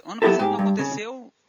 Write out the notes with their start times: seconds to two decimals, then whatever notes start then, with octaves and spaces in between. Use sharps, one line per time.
0.22 F#3 B3 D4 E4 G4 A4
0.40 G#2 G4
0.59 G2
0.79 C#3